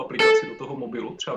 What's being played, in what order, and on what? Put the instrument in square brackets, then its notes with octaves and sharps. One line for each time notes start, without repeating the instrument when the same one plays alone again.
[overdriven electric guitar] A4